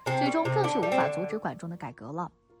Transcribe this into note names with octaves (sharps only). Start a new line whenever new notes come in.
C3 C4
G3
C3
D3 D4
G3
C4
D3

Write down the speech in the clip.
最终更是无法阻止管仲的改革了。